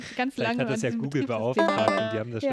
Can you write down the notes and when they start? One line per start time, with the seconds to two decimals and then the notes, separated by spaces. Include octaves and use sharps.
1.59 E4
1.68 D4
1.78 A3
1.88 D4
1.97 A3